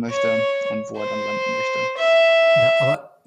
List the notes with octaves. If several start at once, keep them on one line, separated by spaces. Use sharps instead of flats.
C#5
C5
E5